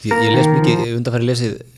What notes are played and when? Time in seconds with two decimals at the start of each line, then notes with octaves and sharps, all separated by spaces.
0.11 A#3 A#4
0.34 D#3
0.55 F3